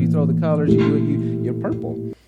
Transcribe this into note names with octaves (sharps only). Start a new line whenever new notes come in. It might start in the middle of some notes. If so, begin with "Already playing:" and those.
Already playing: A2 E3 A#3
A#2 A3 E4 G4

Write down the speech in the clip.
You throw the colors. You do it. You you're purple.